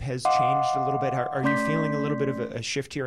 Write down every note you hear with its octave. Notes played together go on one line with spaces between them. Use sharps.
D#5 F5 F#5 C6 D6
A3 C#4 D5 C6 G6 B6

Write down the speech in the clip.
has changed a little bit? Are, are you feeling a little bit of a, a shift here?